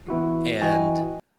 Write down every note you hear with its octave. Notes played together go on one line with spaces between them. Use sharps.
E3 B3 E4 F#4
E3 E4 F#4 D#5 G5 G#5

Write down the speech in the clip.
and